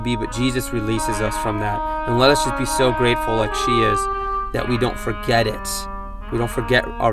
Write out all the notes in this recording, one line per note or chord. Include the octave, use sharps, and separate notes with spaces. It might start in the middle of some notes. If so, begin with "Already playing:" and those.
Already playing: D#4
B3
C#4
D#4
G#3
D#4
E4
D#4
C#4
D#4
C#4
D#4
E4
D#4
G#4
G4
G4
G#3
G3
G#3
G3
G#3
A#3
G#3
A#3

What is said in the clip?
be? But Jesus releases us from that. And let us just be so grateful, like she is, that we don't forget it. We don't forget our